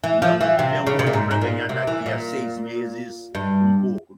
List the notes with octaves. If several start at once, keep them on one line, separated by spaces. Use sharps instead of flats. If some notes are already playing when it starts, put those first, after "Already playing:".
E3
F3
E3
C3
C#3
C3
A#2
G#2
G#2
A#2
C3
E3
A#2
G2